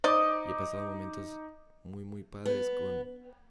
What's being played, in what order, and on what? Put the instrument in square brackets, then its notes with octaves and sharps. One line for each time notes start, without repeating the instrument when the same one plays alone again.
[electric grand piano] D#4 D6 [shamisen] C5 D5 [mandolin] D#5
[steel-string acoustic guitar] B3